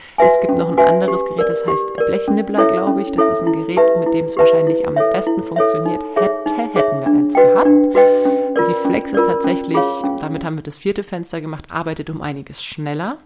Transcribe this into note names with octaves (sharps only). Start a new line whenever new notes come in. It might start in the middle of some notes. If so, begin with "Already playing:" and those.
F#4 B4 E5 G#5
C#4
F#4 B4 E5 G#5
G4
A#4 D5
G4
A#4 D5
C#4
E4 A4 C#5 E5
C#4
E4 A4 C#5 E5
E4
G4 B4 E5 A5
E4
G4 B4 E5 A5
E4
A4 C#5 E5
E4
A4 C#5 E5
D#4
G#4 C#5 E5
D#4
G#4 C#5 E5
D4
F#4 B4 D#5 G5
D4
F#4 B4 D#5 G5
C#4
F4 A#4 D5
C#4
F4 A#4 D5
C#4
F4 G#4 C#5 F5
C#4